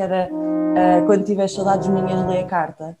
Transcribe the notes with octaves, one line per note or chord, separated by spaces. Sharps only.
F3 C4 D#4
C2 C3 D#3 F#3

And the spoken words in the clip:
era uh, quando tiver saudades minhas, lê a carta.